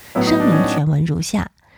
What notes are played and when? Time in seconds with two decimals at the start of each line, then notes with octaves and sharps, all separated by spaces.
0.15 A2 F#3 B3 E4
0.27 D#4
0.40 D4
0.52 C#4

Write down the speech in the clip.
声明全文如下。